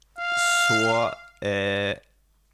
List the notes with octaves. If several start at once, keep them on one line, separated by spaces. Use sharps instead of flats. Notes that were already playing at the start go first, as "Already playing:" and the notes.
F5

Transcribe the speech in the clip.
så eh,